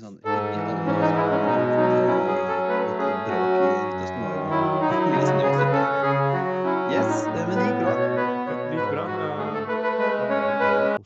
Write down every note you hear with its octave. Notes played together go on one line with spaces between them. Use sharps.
G#2 A4
E3
G#2 C#4
D#4
G#3 E4
C#4
B2 D#4
F#3 D#4
C#4 E4
G#4
F#3
A4
A3 B4
C#4 G#4
F#3 F#4
C#4
F#2
D#3
F#3 E4
F#3 D#4
E4
D#4
C#3 D#4
F#4
C#3 G#4
B4
C#4 A4
C#3 G#4
F#3 F#4
C#4 E4
A2 C#4
D#4
A2 D#4
B3 B4
B2 C#5
C#5
B3 B4
B2 C#5
G#2 B4
G#2 F#4
A3 G#4
A4
A3 B4
B4
G#3 B4
C#4 C#5
G#3 B4